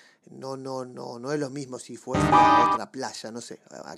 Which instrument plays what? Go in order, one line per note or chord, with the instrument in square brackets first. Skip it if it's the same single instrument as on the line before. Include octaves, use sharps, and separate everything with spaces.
[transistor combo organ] D2 G2 D#3
[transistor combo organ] D4 D#4 G4 [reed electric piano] G#5 B5 D6